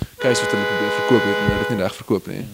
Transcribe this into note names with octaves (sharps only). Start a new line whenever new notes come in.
G#3 B4